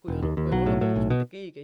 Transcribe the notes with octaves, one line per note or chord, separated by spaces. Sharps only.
E1
D#2
D#2
B1 F#3
A2
A2
B1
B2